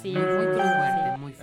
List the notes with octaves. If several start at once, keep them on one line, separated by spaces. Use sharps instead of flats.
F#3
G5